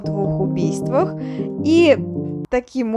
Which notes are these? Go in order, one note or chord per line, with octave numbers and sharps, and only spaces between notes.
D#3
D#3
C4
G3
D#3
D#3
C4
G3
G2
G2
F3
D3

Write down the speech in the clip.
двух убийствах, и таким